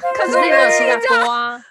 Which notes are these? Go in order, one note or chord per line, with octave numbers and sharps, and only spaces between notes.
C5 F5
D#5
F4 D#5
D#5
A#4